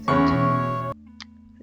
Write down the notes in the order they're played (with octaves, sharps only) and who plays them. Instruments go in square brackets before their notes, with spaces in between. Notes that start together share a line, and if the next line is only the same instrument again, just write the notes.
[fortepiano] E2 C#6 [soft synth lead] C#4 [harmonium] C#5
[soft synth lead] B2